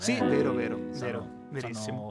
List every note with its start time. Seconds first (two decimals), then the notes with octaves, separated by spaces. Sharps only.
0.19 G#3 B3 D#4 F#4 B4